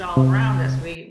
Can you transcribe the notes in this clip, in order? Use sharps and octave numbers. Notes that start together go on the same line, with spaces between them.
C3